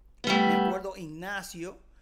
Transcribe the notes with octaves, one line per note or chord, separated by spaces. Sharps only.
G3 A3 B3